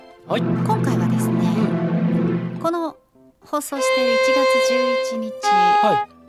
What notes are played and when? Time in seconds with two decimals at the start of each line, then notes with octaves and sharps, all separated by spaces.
0.23 B2 E3 F3 A3
3.78 C5 C6
5.44 G#4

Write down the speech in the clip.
はい、今回はですね、うん。この 放送している1月11日はい、